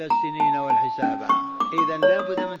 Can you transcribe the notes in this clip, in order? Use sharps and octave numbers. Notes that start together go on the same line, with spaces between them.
A#5
A5
A5
C#4
C#6
D6
C#6
C#5
D#6
E4